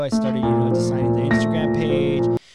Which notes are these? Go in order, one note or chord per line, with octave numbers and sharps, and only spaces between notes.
A3
A#2
F3
A#2
A3 A#6
A#2
F3
A#2